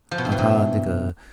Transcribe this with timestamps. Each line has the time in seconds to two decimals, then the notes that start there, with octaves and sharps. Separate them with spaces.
0.11 F3
0.18 B2
0.25 G2
0.32 E3
0.38 G2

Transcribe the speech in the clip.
那他这个